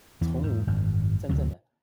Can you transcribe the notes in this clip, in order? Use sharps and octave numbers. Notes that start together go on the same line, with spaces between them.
E2 E3
G#2
G#1 F#2
D2 C3 F#3